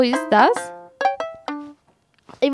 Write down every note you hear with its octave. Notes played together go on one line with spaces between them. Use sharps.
D#4 E4 C5
F#4 B5
F3
C#5 G5
E5
D4